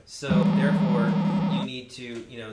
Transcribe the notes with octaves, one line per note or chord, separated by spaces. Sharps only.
E3 G3 G#3